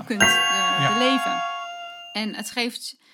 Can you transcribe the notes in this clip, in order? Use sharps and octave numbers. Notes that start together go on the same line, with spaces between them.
F5 F#5 G#5 C#6 G6 B6 F7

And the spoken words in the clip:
kunt uh, ja. beleven. En het geeft